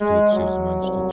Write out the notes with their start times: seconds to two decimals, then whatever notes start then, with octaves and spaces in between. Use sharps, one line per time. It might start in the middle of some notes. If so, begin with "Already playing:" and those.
Already playing: G#3
0.33 F#3
0.79 C2